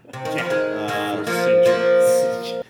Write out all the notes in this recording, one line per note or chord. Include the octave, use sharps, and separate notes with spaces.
C3
D#3
F3
D#3 G#3
D#3 G#3
F3 A#3
F3 A#3